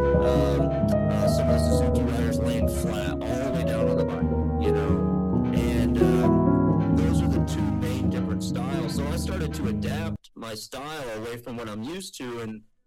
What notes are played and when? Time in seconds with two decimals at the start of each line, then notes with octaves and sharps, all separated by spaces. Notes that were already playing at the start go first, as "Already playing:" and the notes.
Already playing: C#2 B4
0.14 C#2
0.24 D#5
0.35 C#3
0.58 D#3 E5
0.80 G#2
0.92 D#5
1.03 D#3
1.22 D#5
1.26 D#2 E5
1.48 D#2 D#5
1.71 C#3 B4
1.93 B2 A#4
2.17 E2
2.28 C#5
2.39 B2
2.61 C#2 D#5
2.84 C#2
2.96 D#5
3.07 C#3
3.29 B2 E5
3.46 D#5
3.52 E2
3.63 C#5
3.75 B2
3.81 B4
3.97 D#3 A#4
4.20 D#2
4.31 A#4
4.42 D#3
4.64 D#3 G#4
4.88 F#2
5.11 D#3
5.33 B2
5.56 C#2
5.78 B2
6.01 E3 F#4
6.23 G#2 E4
6.45 E3 C#4
6.68 D#3 C#4
6.91 D#2
7.14 D#3
7.36 D#3 D#4
7.58 G#2
7.81 D#3
8.03 F#2
8.27 F#2
8.50 C#3
8.71 D#3 E4
8.94 D#2
9.17 D#3
9.39 D#3
9.62 G#2
9.84 D#3